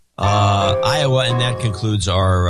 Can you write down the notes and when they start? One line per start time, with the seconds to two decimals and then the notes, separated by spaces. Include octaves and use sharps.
0.23 G2 C5 E5 A5 C#6 D6
0.61 E3 G4 C5 D6
1.29 E3 G#3 F#4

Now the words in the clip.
uh, Iowa, and that concludes our.